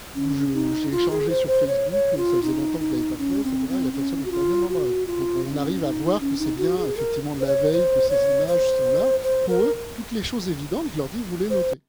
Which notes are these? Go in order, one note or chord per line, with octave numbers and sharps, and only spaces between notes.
C#4
D#4
F4
G#4
C5
C5
C#5
C#5
F4
D#4
D#4
C#4
C4
C4
C#4
F#4
F4
F#4
F4
C#4
D#4
C#4
D#4
F#4
G#4
A#4
C5
C#5
C5
C#5
C5
C5
A#4
C5